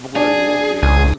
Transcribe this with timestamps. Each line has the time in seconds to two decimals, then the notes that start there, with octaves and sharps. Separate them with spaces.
0.16 D4 G#4
0.83 C#2 G#4